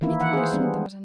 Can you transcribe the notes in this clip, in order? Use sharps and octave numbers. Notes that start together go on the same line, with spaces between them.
D#3 E3 A#3 E4
E3 F#5
G#4 C5
G3 B3 D4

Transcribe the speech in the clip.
mitkä olisi sun tämmöisen